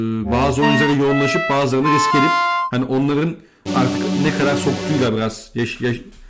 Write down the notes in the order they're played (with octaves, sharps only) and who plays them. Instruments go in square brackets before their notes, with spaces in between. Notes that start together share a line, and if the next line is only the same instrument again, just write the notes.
[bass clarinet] D#2
[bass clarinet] A3 [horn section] A#5
[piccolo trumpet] E5
[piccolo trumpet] A4 [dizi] C6
[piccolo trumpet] F5
[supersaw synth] G2 F#3 D4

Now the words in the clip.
bazı oyunculara yoğunlaşıp bazılarını risk edip hani onların artık ne kadar soktuğuyla biraz yaş, yaş,